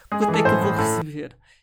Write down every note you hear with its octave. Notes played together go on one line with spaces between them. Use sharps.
G#3 G#4
G#4
E3
A4
A2 C5
A2
A2 A4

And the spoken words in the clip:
quanto é que eu vou receber?